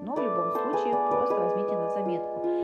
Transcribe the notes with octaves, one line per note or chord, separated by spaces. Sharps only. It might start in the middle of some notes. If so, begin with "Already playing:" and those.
Already playing: D4
A3 B4 D5
B3 A4 C5
G#4 B4
B3 B4 D5
B4 D5
G#3 G#4 B4
G#3
F4
F4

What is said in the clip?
Но в любом случае просто возьмите на заметку,